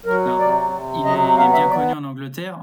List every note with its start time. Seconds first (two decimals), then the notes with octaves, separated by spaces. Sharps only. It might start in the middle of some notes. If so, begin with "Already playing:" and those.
0.06 F#3 A#4
0.39 C3 D5
0.71 C3
1.04 F#3 D#5
1.37 B3 F5
1.53 E5
1.70 B3 D5